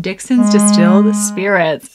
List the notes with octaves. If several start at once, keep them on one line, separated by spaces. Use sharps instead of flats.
G#3